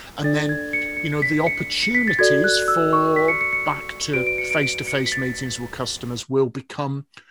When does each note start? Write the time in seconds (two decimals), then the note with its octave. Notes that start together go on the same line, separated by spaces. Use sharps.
0.24 D4 A4 D5 A6
0.49 G#6
0.73 C#7
0.97 C#7
1.22 B6
1.47 C#7
1.83 C#7
1.95 B6
2.08 A6
2.19 F#4 A4 D5 G#6
2.44 F#6
2.68 E6
2.93 C#6
3.16 B6
3.28 C#7
3.41 C#7
3.53 C#7
3.65 C#7
4.13 F#4 B4 D5 D7
4.27 D7
4.38 C#7
4.51 D7
4.63 D7
4.87 C#7
5.06 B6
5.12 A6